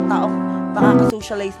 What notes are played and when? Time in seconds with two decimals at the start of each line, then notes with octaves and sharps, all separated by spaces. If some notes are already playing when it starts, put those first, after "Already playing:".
Already playing: F#3 C4 E4
0.79 C3 G3 B3 E4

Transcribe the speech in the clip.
yung taong makakasocialize